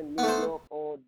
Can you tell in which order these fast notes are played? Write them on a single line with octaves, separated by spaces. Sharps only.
B3 A3 C5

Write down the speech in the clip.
in New York all